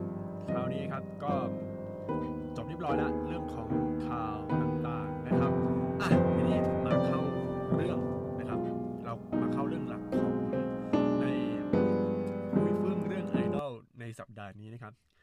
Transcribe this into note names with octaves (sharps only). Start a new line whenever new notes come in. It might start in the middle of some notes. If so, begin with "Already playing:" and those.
Already playing: G#1 G2 F3
G#1 G2 F3 D#5
G#1 G2 F3 C5
D#2 D#3 B3 B4
D#2 D#3 B3 G#4
D#2 D#3 B3
D#2 D#3 B3 B4
G1 F2 C3 F3 B3
G1 F2 C3 F3 B3 C5
D#5
G1 F2 C3 F3 B3 D5
G1 F2 C3 F3 B3
B1 B2 G#3 F4
B1 B2 G#3 D#4
B1 B2 G#3 C4
C4
B1 B2 G#3 D4
G2 F3 G#3 B3
G2 F3 G#3
G2 F3 G#3